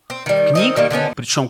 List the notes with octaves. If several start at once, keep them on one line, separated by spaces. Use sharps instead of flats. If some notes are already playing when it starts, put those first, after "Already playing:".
C4
D#3 G3
D#3 C4 D#5
D#3 G3 A#3
D3 D#3 B3 C#4